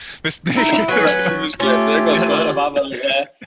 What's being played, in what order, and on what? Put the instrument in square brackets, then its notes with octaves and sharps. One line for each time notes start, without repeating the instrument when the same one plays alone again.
[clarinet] D#4 [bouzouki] E4
[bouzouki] F#3 B3 C#4 [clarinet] B4
[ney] A3 [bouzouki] C#4 G4 [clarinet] F4